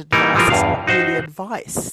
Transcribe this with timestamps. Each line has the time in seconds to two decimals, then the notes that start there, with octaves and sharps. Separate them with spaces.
0.12 E3 G3 A#3 D#4 A#4
0.35 E3 F3 G3 F4 A#4
0.50 E2 G2 F5
0.87 D#4 F#4 C5